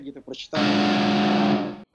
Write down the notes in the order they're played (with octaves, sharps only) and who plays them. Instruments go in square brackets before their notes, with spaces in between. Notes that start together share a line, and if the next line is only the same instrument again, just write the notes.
[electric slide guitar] F#3 G#3 D4 F4